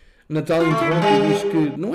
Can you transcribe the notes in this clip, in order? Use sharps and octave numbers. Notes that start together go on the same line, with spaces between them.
F4
A3
E4
E3
G3